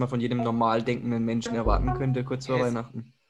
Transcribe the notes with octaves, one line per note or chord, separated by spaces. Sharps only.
A#3
A#3
G1
F#4